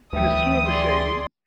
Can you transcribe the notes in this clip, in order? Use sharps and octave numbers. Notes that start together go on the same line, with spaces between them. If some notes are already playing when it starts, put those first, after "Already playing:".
D2 E3 F#3 A3 B4 E5 G5 D#6
G#4 D5 C6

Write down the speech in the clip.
The sheni.